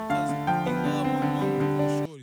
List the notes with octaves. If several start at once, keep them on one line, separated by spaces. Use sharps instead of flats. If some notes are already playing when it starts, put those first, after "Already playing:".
Already playing: A3
D3 F5
D3
F3 G5
B3
D3
C4
D3
G3
D3
D4